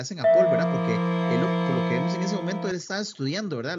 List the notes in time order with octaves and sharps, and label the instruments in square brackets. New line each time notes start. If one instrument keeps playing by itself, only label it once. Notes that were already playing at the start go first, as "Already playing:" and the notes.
[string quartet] F3 A#3 E4 [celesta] E5